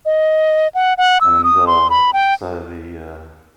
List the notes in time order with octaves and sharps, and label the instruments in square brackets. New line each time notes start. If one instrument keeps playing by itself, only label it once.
[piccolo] D#5
F#5
F#5
E6
D#6
C6
B5
G5